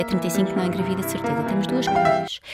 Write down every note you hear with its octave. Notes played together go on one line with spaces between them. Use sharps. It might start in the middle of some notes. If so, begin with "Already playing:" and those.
Already playing: A#3 E5
E3
G3
G2
C3
E4
A#3
E3
G3
G5
G3 F5
E5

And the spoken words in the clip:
de 35 não engravida de certeza. Temos duas coisas.